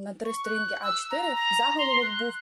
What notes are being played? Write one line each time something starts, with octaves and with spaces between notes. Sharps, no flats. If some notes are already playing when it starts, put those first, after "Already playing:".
C#6
F#6
E6
A#5
A#5
A#5
C6
F#6